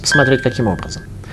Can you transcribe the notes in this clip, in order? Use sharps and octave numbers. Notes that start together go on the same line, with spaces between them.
G6 G#6